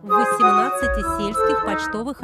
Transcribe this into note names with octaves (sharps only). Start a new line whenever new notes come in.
G#4 C5 D#6
F#4 D#6
C#5
E4 E6
A4 C5 E6
D#4